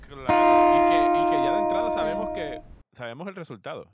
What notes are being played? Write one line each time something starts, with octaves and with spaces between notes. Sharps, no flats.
D#4 F4